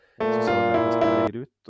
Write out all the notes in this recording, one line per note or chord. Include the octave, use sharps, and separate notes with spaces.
A#2 A3
F4
E4
E4